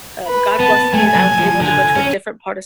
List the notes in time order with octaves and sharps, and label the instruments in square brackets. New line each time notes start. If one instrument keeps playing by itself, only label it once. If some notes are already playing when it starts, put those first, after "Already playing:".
[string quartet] B4
[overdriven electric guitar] B3 [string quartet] A5
[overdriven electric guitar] A3 [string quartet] G#5
[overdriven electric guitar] F#3
F3
[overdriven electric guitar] D3 [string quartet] G#5
[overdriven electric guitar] C#4